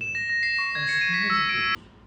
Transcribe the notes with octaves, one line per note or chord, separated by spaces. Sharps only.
E7
A#6
A#6
C7
C#6
G#6
C#7
D#7
B6
E6
D7
D#7